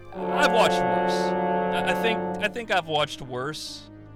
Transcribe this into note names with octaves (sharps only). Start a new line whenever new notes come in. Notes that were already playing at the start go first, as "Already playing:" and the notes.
F2 D3 F3 F#3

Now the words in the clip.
I've watched worse. I, think. I think I've watched worse.